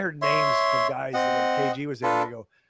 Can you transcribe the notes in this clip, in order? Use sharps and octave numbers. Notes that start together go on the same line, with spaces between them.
C#5 E5 C6
C4 D#5 F#5
D4 F4 A4 B4